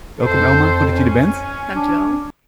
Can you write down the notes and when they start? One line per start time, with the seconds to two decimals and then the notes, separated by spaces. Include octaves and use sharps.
0.20 F2 A4 C5
0.92 C#4
1.74 D4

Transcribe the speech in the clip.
Welkom Elma, goed dat je er bent. Dankjewel.